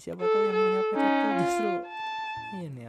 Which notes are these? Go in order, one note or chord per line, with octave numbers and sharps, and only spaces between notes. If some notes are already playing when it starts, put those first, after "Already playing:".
A4
A4
C#4 D#4
F4
A5